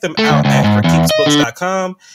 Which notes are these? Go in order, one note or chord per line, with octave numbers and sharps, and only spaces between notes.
A3
D2
C#2
G#2
E2
D#5
D3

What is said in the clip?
them out at forkeepsbooks.com.